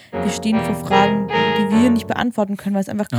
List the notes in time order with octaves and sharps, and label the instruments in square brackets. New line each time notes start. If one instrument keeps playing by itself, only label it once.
[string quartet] F2 C#3 F#3 A#3
E2 B2 G3 A#3
F2 C3 E3 G3 G#4 A#4
G#2 D#3 F#3 A3 G#4 A#4
F#2 D3 F#3 A3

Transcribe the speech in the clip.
Wir stehen vor Fragen, die wir nicht beantworten können, weil es einfach Ja.